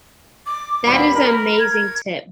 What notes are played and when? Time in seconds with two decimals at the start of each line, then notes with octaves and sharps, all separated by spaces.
0.46 D6
0.86 D#2 B2 G3 B5
1.15 A#4
1.60 G#6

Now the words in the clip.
That is an amazing tip.